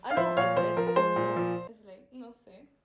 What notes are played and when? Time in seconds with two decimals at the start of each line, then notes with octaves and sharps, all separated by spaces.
0.11 F5
0.17 F3 C5 E5
0.37 A#2 C#5 F5
0.57 F3 C5
0.77 F3 A#4
0.87 A#4
0.96 G#3 C5
1.16 A#2
1.36 F3